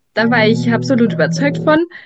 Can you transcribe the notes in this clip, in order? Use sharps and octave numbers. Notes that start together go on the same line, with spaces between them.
B2 E3 A#3
E3 F3
D#1 C#5